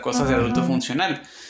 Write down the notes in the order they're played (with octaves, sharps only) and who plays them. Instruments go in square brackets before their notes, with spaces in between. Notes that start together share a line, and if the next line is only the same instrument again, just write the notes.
[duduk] B3
[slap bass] B1 [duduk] C4
[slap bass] A2
[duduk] B3
[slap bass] F3